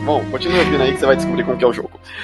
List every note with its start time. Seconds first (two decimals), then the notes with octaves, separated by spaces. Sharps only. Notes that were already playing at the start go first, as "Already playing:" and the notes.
Already playing: G#2 F#3 D#4
0.45 D#2 D#3 F#3 F#4
1.00 D#2 D#3 F#3 E4